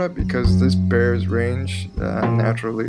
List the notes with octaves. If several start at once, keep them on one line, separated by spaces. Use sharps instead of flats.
F#2
F#2
F#2
A#2